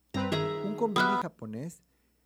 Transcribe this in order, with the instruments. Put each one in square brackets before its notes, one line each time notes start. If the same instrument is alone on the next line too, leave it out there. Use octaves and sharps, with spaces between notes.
[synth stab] G2 C4 B4 [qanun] A#5
[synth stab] D#3 [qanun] G#4 E5 A#5
[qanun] B3 E5 [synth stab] G4 [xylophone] D#6 F6 F#6